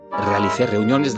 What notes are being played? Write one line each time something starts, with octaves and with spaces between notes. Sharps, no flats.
G#3 C#4 E4 D5
D#5
E5
F5